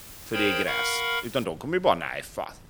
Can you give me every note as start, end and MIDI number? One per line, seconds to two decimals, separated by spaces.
0.33 0.62 68
0.33 0.62 70
0.33 0.62 72
0.33 0.62 73
0.33 0.62 79
0.33 0.62 83
0.66 1.19 70
0.66 1.19 77
0.66 1.19 78
0.66 1.19 83
0.66 1.19 85
0.66 1.19 89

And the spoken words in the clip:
För det är gräs. Utan de kommer ju bara, nej fan,